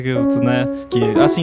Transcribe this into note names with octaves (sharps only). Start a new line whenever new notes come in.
C#4
F#4
G#4
E4
F#4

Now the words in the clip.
que, né, que assim,